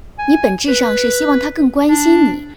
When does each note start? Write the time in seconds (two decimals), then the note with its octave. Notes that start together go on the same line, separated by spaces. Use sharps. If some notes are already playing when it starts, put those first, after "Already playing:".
0.19 G#5
0.69 B4
1.89 D4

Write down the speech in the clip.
你本质上是希望他更关心你。